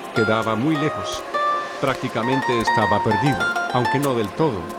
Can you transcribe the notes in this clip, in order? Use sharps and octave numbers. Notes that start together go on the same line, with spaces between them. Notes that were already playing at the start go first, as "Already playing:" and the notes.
F5
D#5
D5
A#5
A5
A#5
C6
A#5
A#5
A5
G5
F5
F5
G5
A5